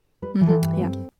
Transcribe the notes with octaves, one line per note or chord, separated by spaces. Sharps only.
G3 B4
E3
A4
G2
B4
C4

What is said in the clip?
Mm -hmm. Yeah. Okay.